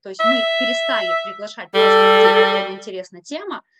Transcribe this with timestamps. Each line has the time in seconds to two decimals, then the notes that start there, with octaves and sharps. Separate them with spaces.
0.20 E5
1.74 G3 A4